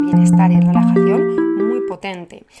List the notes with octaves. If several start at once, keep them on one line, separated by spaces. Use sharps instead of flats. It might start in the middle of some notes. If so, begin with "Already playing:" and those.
Already playing: D4
F3
F3
F3
A#3
G4
G4
E4
G4